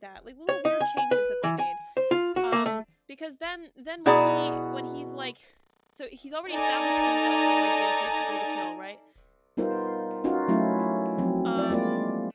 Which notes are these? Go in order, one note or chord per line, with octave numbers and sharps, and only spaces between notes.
C#5
D#4
G#5
G#5
B4
E3
G#5
C5
F4
F#4
A#3
A3
B2 E4 F#4 G#4 D5 A#5
D#4 A4 D5 G#5 A#5
G3 B3 D#4 F4 A#4 C5
C#4 D#4 F4 F#4
F#3 A3 C#4 E4
F3 F#3 C4
C4 E4 D5
G#3 A#3 F4 D5